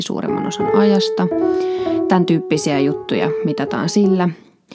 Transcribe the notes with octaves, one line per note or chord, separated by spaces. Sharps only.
G#4
G#4
A4
E4
F#4
F#4
E4
F#4
G#4
F#4
G#4
A4
G#4
F#4